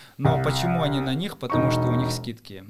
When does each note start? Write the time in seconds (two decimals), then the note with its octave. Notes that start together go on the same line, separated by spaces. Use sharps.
0.25 C2
1.50 E1 D#4 C#6